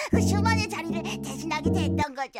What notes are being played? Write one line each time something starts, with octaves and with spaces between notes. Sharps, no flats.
A#1 F#2 A2 A3
C#2 C#3 A3
A1 F#2 A2 A3 D#4 A#4